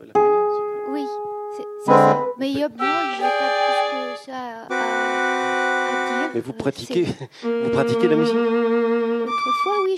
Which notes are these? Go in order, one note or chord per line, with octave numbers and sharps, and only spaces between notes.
G#4
D3 G#3 C4 B4
G4 E6
G#4 D5 G5
C4 F#4 B4 D6
A#3
D6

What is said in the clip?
La prégnance. Oui, c'est ça. Mais moi, bon, j'ai pas plus que ça à, à, dire. Mais vous pratiquez, vous pratiquez la musique? Autrefois, oui,